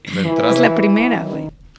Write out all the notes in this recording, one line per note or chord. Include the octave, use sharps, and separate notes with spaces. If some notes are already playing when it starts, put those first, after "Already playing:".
E3
E3
D#3